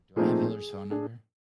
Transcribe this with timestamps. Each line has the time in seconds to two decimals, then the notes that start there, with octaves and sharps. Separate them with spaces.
0.16 A#2 F3 A3 C4 D#4 G#4
0.91 D4 G#4